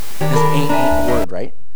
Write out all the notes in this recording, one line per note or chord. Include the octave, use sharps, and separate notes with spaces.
D#3 D4 G4 C#5 D5 A#5
D3 A#4 A5 B5
D4 E5 G#5 A#5
C#2
E2 D#5 E5